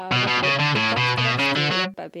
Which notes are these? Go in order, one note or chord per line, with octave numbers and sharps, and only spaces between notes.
B2
B2
C#3
D3
A2
B2
B2
C#3
D3
F#3